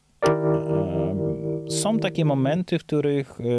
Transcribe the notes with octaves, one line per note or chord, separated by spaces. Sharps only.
D#3 E4 G4 A#4 D5